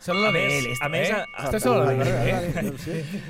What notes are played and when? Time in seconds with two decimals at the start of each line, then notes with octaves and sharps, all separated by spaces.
0.11 D6 C#7 F7
1.64 B2 G4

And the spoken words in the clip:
Solo lo A de més- él, esto, a més, ¿eh? a- Esto es solo lo de él, ¿eh?